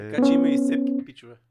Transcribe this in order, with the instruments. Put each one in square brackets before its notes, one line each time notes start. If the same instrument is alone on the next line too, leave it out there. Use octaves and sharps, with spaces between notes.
[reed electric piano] B3 C#4